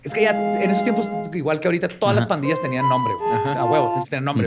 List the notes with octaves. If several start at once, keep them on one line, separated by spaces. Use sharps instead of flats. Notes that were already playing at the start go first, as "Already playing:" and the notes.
G#3 F5
C5
B5
G#4 A5
F4 A5